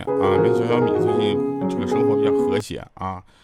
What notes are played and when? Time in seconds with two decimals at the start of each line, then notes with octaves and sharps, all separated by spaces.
0.07 C#3 G#4 B4
0.23 C#3 F#4 A#4
0.34 G#4
0.38 F3 F#4 A#4
0.54 B3
0.69 G#2 A#4
0.81 G#2 G#4
0.95 F3 F#4
1.08 G#4
1.15 B3
1.30 C#3
1.46 C#3
1.61 F#3
1.77 B3
1.91 C#3 G#4
2.07 C#3
2.22 G#3
2.38 B3